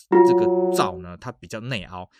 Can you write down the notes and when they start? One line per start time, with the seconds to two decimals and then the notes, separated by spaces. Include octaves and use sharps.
0.12 F#3 F4